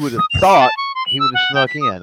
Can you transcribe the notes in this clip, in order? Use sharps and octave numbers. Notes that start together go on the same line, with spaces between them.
D#6
F7
D6
A5
C#6
C6
F#7
E6
F#5
G5
B6
D#6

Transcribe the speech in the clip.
would have thought he would have snuck in